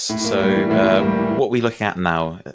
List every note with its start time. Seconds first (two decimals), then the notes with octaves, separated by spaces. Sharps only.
0.09 A2
0.24 A#3
0.40 G3
0.55 E3
0.71 A2
0.86 A#3
1.02 G3
1.18 E3